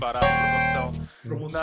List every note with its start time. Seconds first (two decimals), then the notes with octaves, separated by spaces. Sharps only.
0.22 D#1 F#3 C5 C#5 G5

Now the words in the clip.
barato, promoção. Promoção.